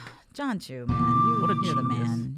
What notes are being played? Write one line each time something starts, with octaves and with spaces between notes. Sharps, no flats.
A#2 C#3 E3 D6